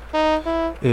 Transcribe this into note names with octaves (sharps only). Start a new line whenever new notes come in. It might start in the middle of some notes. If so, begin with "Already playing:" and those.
D#4
E4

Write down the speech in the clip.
Uh,